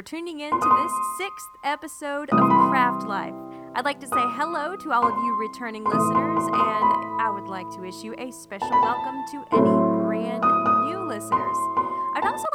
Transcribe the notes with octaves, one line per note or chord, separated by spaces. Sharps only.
C6
D#6
C6
C3 E3 G3 D#6
C6
B5
C6
D#6
C6
C6
A2 E3 A3 D#6
C6
C6
D#6
C6
B5
A5
B5
A5
A2 F#3 A3 C4 E4 C6
D#6
D#6
C6
C6
A5